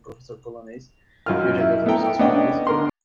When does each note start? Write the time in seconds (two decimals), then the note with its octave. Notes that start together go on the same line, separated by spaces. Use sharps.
1.26 F#2 F4 F6
1.60 E4
1.86 B3 E4 A4 G5 A#5
2.19 B3 C#4 D4 D#5 F#5 G5
2.67 D3 A#4 C6